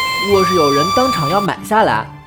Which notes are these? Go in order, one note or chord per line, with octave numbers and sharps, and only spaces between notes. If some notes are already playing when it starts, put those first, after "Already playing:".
Already playing: C6
D6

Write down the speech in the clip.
若是有人当场要买下来，